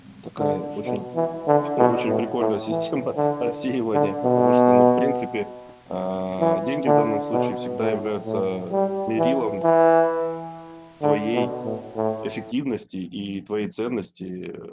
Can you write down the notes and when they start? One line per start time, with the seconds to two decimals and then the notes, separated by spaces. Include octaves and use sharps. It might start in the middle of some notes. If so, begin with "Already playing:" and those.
0.39 D3
0.86 B2
1.16 E3
1.47 D3
1.78 B2
2.08 A2
2.40 A2
2.71 E3
3.17 D3
3.94 D3
4.24 B2
6.40 E3
6.86 D3
7.33 B2
7.79 A2
8.25 A2
8.71 G3
9.18 E3
9.64 E3
11.02 D3
11.34 B2
11.65 A2
11.96 A2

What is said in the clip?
такая очень, очень прикольная система отсеивания, потому что, ну, в принципе, а, деньги в данном случае всегда являются мерилом твоей эффективности и твоей ценности